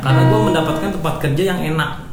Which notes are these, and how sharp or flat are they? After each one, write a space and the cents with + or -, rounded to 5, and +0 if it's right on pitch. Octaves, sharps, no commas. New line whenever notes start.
D#4 +35 A#4 +0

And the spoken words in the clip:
Karena gua mendapatkan tempat kerja yang enak